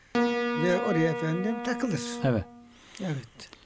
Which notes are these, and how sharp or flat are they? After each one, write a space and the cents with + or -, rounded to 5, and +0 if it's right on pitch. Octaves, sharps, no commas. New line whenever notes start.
A#3 +40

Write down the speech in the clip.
ve oraya efendim takılır. Evet. Evet.